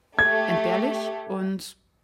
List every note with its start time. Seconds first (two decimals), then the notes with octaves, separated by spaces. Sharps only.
0.19 A3 G4 G#6